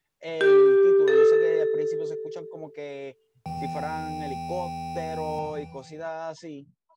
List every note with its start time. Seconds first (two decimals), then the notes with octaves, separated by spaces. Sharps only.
0.41 G4
1.08 A4
3.46 E2 E3 G5